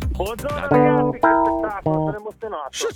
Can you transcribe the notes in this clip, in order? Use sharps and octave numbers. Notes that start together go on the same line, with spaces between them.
D3 B3
E4 A#4 G5
D#3